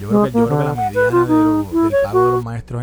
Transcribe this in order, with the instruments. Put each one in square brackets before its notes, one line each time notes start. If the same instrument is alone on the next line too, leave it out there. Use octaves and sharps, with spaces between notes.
[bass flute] G#3
A#3
D3
F#5
B4
F4
D#4
E4
C#5
F#4